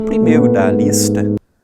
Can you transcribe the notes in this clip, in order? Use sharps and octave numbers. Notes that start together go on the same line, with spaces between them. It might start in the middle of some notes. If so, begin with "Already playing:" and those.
Already playing: A3
A3
A#2 A#3
B3
G#2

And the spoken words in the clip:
primeiro da lista.